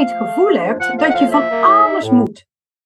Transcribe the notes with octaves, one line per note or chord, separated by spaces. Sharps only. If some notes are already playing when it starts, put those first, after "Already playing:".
Already playing: F3 F5
A3
A3
D4
F3
F3 F#5
A2 F5
F#5
F3 F5
A#3 E5
A#3
A2
D#4
A2